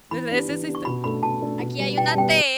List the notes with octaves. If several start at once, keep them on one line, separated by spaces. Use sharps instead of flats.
E3 B5
B3 D4 G4
E3
B3 D4 G4
C#6
B2 B5
A3 D4 A4 B5
B2 A5
A3 D4 A4
B2
G3 B3
B2 G5
A5
G3 B3 G5